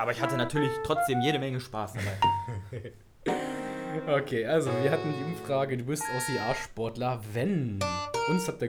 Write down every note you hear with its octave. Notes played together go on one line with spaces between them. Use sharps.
E4
A4
F5
F#5
A#5
D#3 C4 D4 F#4 A#4
A2 F#4 G#4
A#4 A5 G#6
D4
A#4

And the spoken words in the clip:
aber ich hatte natürlich trotzdem jede Menge Spaß dabei. Okay, also wir hatten die Umfrage, du bist OCR-Sportler, wenn. Uns habt ihr